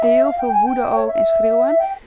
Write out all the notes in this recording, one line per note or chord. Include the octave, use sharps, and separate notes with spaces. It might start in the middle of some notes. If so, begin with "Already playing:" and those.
Already playing: E5
F5
G5
G#5
G5
C#5
E5
G5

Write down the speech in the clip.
Heel veel woede ook en schreeuwen.